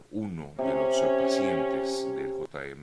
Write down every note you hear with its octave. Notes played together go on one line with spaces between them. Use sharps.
C3 C#4